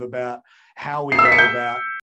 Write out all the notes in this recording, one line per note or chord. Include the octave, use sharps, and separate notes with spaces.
C7
E6
B6
C#7
G6